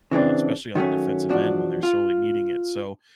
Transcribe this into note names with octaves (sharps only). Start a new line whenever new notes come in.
C#3 E3 C4 D4
D#3 F#3 A3 C#4
B1 E2 F3 D4 F#4
F4